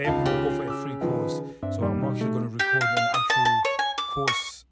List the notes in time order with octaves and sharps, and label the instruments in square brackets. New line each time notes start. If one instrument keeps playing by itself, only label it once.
[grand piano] C#2 D#3 [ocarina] F4 [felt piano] D#5 F5 A5
[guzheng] C#3 [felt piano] G4
[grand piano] D6 E6
[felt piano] D#3 F3 [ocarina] B4
[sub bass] G2 [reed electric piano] C4 D4 E5
[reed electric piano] F2 A#3 [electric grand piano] D#3 G3
[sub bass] B2 [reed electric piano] D#4 G4
[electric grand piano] A3
[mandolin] G4
F5
F5
D#6
A5
A5
C#5
G#5
D6
C#6